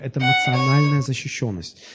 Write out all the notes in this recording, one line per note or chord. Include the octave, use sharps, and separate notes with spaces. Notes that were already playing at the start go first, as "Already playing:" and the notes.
F#5
C#5